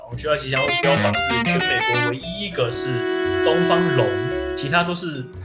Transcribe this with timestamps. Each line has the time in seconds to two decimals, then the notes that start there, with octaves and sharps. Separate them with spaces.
0.57 C5
0.69 F4
0.84 E3
0.96 G#2
1.15 F5
1.30 A#3
1.46 F3
1.61 F#4
1.81 A4
1.94 D4
2.56 E4 F#4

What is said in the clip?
我们学校吉祥物标榜是全美国唯一一个是东方龙，其他都是